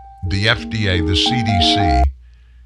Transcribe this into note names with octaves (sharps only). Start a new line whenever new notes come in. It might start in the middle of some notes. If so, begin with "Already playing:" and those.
Already playing: G5
D#4 G#4
A#3
D#4 G#4
A#3 G5
F5
D#4 G#4
F5
G5
F5